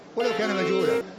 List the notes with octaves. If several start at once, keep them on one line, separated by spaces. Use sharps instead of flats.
G#4 A4 F5
C4 F#4
A4
A#4